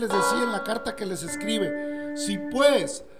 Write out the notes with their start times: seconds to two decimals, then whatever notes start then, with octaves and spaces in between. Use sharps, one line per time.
0.10 C#4 B4
1.28 D4